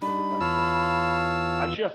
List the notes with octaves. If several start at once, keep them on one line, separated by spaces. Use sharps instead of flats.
G3 D4 D#4 B5
E2 F4 C#5 F5 A5 E6